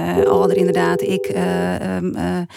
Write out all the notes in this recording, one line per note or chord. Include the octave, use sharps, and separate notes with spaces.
G4 G#4 B4